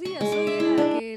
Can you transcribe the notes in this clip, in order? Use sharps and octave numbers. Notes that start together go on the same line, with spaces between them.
C#6
G#3
D6
E5
E4
D4